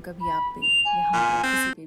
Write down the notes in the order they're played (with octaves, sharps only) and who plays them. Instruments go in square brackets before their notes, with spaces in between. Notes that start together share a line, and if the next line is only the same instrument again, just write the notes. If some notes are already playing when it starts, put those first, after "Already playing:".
[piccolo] B5
F7
G#5
[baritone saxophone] A#2
C4